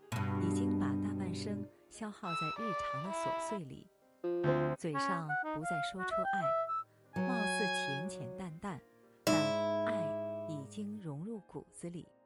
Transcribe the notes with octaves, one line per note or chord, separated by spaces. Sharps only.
G2 B2
E6
D5
E4
F3
D2 C4
C#4
F#5
D#4
F5
F#4
E5
G5
E5
E6
F#3 G#5
G#2 E4 E5